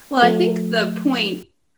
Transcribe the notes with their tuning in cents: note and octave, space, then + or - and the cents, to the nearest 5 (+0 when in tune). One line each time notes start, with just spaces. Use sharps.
F3 +45 A3 +0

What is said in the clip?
Well, I think the point